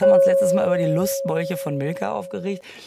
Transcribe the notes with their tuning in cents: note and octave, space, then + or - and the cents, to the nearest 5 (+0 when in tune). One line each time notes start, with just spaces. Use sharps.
C#5 -25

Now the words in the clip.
haben wir uns letztes Mal über die Lustmolche von Milka aufgeregt.